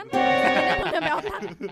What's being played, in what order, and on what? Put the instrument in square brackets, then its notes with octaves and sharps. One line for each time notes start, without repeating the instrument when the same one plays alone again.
[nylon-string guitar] D#2 C4 G4 [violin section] C#5 D5 A#6 [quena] F#5